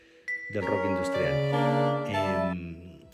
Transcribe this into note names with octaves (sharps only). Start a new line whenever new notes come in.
B6
C#4 A#4
C#3 D5
A#3 D4
G3 E5 A5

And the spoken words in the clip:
del rock industrial. Em,